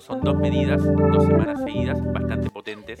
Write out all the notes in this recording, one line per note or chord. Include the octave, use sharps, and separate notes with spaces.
C4
F2 D3 G3 D4
A4
E4
D4
C4
D4
E2 B2 G3